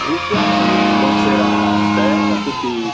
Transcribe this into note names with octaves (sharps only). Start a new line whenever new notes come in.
G#3 D#4 F5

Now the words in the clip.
Cristian e buonasera a te e a tutti